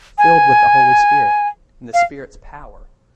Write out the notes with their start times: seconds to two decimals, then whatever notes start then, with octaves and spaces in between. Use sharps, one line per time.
0.18 G#5
1.94 F5